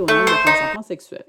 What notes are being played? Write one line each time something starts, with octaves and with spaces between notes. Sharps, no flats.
A3
C5
D#4